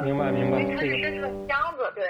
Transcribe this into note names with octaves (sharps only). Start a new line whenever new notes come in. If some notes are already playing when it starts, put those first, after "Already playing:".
Already playing: C#4
G2 G3
G2 G3